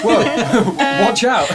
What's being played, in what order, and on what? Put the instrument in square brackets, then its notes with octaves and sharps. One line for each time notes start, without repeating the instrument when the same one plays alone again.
[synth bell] E5 F5 B5
[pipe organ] C#4 C#5 [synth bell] F5 G#5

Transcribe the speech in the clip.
Whoa, watch out.